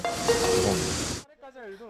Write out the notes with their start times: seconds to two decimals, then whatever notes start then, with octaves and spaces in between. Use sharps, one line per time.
0.05 F5
0.28 A#4
0.44 F#4